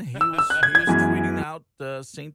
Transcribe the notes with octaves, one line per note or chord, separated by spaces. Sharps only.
E6
E6
F#6
G#6
G#6
F#2 E3 G#3 B3